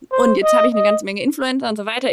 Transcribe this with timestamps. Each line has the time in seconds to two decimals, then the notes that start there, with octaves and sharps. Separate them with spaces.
0.12 C5
0.44 D#5
0.75 D#5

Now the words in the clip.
Und jetzt habe ich eine ganze Menge Influencer und so weiter.